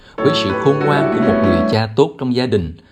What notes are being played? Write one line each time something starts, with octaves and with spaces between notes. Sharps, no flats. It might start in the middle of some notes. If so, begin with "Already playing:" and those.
A2 F#3 A4 C#5
G4 B4
G2 F#3 F#4 A4
E4 G4
A3
C#4
B3
G2 E3 G3 A3 C#4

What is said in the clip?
với sự khôn ngoan của một người cha tốt trong gia đình